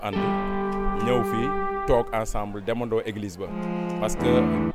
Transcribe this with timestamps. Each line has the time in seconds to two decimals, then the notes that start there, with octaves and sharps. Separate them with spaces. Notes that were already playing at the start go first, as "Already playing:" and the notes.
0.13 G3 G4 A4
3.45 F3 G#3
4.17 E2 D3 A3